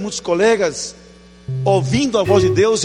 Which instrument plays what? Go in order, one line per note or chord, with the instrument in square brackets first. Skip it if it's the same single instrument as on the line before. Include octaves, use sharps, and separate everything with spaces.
[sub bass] C3
[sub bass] G#2 [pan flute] F#4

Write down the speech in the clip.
muitos colegas, ouvindo a voz de Deus